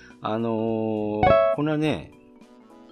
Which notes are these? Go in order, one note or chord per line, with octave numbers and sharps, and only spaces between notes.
C#5 E5 F#5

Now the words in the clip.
あのー、これはね、